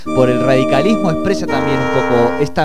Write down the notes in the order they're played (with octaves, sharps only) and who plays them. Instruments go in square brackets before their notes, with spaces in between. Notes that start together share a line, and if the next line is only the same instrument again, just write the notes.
[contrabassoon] D#2 [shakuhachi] D#5 [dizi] D6
[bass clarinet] F2 [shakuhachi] A4 [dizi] A#4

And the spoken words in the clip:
por el radicalismo expresa también un poco esta